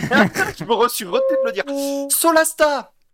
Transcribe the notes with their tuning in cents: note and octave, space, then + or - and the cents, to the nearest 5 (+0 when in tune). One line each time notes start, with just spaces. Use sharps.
C5 +30
C#4 +10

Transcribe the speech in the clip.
je me suis retenu de le dire. Solasta